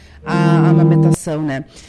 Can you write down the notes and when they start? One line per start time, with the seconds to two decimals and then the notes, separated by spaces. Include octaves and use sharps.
0.25 D#3 G3 C4 E4